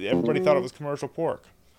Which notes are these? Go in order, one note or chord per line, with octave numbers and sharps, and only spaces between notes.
F2
A#2
F#3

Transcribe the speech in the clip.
Everybody thought it was commercial pork.